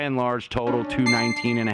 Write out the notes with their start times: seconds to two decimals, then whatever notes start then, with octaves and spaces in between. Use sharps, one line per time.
0.67 C#4 D4
1.06 A5 D6 C7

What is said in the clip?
and large, total 219 and a